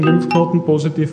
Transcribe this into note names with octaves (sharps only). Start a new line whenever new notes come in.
B3 F#4
G#5 B5